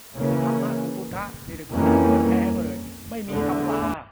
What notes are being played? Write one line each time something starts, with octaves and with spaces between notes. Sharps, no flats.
C#3 E3 A#3 C#4
F2 E3 G3 A#3 C#4
E2 D3 A3